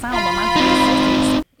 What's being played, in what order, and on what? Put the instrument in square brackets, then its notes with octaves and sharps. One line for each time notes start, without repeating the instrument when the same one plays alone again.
[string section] F4 B5
[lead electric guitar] C4 D#4